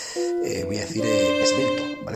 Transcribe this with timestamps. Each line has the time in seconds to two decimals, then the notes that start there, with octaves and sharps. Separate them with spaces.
0.16 F4 B4
0.59 E3
1.00 D4 C5 D5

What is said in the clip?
eh, voy a decir, eh, esbelto, ¿vale?